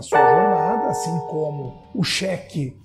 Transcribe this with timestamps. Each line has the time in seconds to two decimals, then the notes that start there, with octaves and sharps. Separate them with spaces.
0.12 G#4 A#4 D5 F#5 A5 A#5